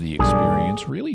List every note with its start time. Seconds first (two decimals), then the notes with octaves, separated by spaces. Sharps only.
0.19 B1 G2 G#4 A4 D5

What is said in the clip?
the experience really